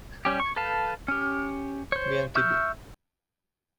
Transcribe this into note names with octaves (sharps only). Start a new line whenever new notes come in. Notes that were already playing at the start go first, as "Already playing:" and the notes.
G3 C#4 G4
C#6
A4 B4 F5 A5
C#4 G4
C5 C#5
E5 C#6 E6 F6 G6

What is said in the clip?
milyen Tibi?